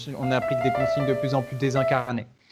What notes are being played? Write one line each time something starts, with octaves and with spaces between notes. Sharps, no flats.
F5
E5
F5
D5
E5
D5
E5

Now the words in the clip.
On, applique des consignes de plus en plus désincarnées.